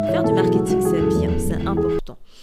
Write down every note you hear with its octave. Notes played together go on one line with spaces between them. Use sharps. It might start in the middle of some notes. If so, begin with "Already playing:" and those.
Already playing: G#2 E5
E3 C#5
B2 A4
F#3 G#4
C#2 F#4
C#2 F#4
E3 G#4
F#2 A4
E2
E2
C#2
E3
G#4